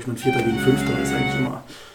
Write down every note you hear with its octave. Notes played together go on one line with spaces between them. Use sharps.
C#2 C#3 F#3 G5
F#5
F5
F#5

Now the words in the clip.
Ich meine, Vierter gegen Fünfter ist eigentlich immer